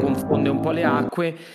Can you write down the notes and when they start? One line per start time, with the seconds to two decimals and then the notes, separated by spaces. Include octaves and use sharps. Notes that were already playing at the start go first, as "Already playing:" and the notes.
Already playing: G#1 F#2 D#3 G3 C4
0.30 A1 A2 E3
0.83 A#2 G3 B3 D#4